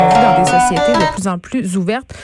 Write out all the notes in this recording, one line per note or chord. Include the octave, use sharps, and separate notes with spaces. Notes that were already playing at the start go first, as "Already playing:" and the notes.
Already playing: D3 F#3
A3
A#3
B3
D4
E4
D#4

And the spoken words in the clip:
On vit dans des sociétés de plus en plus ouvertes.